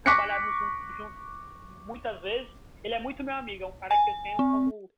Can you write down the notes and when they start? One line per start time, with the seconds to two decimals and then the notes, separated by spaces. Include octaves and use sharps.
0.06 C#6 D6 F#6 A#6 B6 C#7
3.91 G#5
4.39 C4